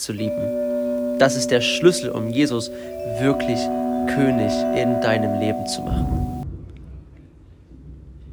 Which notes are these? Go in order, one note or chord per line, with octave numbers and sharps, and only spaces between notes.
B3 D5
F#4
B3
B3
F#4
B3
B3 C#5
F#4
F#4
B3
B3
F#4
F#4 E5
D5
F#4 E5
F#5
B3
F#4 F#5
B3
F#4
B3 E5
D5
B3
E5
F#4
F#5
B3
F#4
F#4
G3
B3
G3
B3